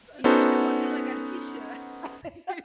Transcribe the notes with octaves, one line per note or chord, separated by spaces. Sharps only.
B3 C#4 D#4 F#4 A4 C5